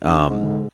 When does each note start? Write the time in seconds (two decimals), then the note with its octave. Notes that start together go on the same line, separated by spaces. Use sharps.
0.03 D3
0.30 G#2
0.43 D3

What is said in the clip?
Um.